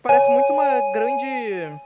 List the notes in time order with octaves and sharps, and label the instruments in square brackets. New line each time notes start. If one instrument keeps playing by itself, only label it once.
[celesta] C#5 [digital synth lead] G#5